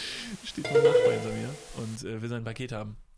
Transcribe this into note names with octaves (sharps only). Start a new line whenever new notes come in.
F5
A#4
B4
B4
F5